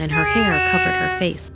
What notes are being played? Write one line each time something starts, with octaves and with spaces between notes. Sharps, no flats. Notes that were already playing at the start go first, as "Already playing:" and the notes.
G#4 D#7
D7
F7
F#4 E7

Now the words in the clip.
and her hair covered her face.